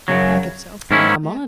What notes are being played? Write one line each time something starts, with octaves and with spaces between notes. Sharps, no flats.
F#2 C#3 F#3
G#2 D#3 A#3 C#4 E4